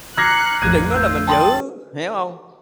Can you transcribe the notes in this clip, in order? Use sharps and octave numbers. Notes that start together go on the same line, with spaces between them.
A#5 D6 F6 F#6 G#6 A#6 C7 C#7
A1 F2 A2 F#6 G#6 D#7
A3 F4 E6 G6
G5 A5 C6 D#6 A6 F#7